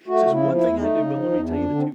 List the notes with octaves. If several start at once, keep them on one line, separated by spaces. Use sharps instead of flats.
A3 F#4
C#3
E4
F3
E4
E2
A3 D#4
C#3
F3
E2
F2 D4
D3
C4